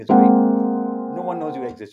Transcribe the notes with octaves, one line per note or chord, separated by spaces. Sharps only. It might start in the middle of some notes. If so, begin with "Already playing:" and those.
G#3 A#3 C4 F#5